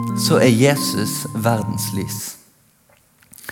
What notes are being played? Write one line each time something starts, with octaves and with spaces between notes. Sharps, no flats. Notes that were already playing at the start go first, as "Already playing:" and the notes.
Already playing: A#2 A#3 C6
G3
A#2
C4
D#4
F#3 C6
D3
D4
A2
G3 A#5
A2